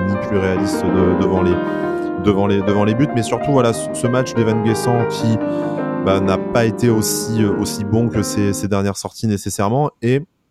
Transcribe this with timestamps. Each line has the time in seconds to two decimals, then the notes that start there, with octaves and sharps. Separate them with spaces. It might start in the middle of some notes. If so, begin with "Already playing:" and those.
Already playing: G2 A#2 C5
0.09 C2
0.15 D5
0.25 C2
0.35 G4
0.41 C2
0.56 F2 D#4
0.72 F1 A#3
0.88 F2 C4
0.97 G3
1.04 F1 G#3
1.20 F1 G3
1.35 F3 F4
1.51 D#2 D#4
1.67 F1 D#4
1.83 F1 F4
1.99 D#3
2.14 F1
2.31 F1
2.46 A#1 A#4
2.61 A#1 D5
2.67 C5
2.78 A#1
2.88 D5
2.93 A#2
3.09 D2 F5
3.25 C3
3.35 D#5
3.41 D2 F5
3.57 C3
3.73 D#2 D#5
3.89 D#2
4.04 F3 C5
4.19 D3
4.35 G#1 A#4
4.51 G#1 G#4
4.67 G#1 G4
4.83 G#1 G4
4.94 G#4
4.99 G#1 A#4
5.15 G#1
5.20 D4
5.30 G#1
5.41 D4
5.46 F3
5.62 G#1 D4
5.78 G#1 C4
5.93 F3
6.10 G#2 G3
6.25 D2 G3
6.41 F3
6.57 D3
6.72 F3
6.88 D#2 G#3
7.04 D#3
7.20 D#2
7.35 D#3 G3
7.44 G#3
7.51 D#3 A#3
7.67 D#2
7.83 D#3
7.99 D#2
8.14 F1 C4
8.31 D#3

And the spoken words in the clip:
ni plus réaliste devant les devant les devant les buts, mais surtout voilà ce, match d'Evan Guessant qui bah, n'a pas été aussi aussi bon que ses, dernières sorties nécessairement et